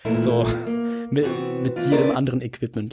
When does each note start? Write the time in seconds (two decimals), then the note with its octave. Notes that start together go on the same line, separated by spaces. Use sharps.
0.05 E2 A#2 A3 E4
0.66 A#3
1.22 E3 B3 C4 F#4
1.76 E2 F4
1.92 B3 C#4 D4 A#4 C5 D5